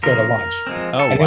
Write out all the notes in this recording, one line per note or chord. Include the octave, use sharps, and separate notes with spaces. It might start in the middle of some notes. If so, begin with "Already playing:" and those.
C#3 F3 A#3 A#4
F3 G#3 C4
A4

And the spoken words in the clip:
go to lunch." Oh and it